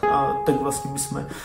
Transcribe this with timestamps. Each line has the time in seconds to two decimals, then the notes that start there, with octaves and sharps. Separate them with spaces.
0.03 G#4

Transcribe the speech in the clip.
A tak vlastně my jsme